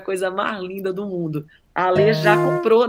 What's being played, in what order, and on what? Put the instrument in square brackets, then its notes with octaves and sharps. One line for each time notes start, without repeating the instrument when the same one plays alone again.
[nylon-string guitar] D#3 D#5 E5
[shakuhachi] F4